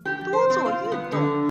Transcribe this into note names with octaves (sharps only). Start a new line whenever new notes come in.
G4
C5
C4
F4
B3
D3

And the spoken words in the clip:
多做运动，